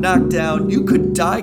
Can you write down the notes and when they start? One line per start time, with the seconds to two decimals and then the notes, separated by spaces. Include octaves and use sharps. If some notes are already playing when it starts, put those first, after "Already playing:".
Already playing: D2 G3
0.15 D2
0.53 G3
0.90 D2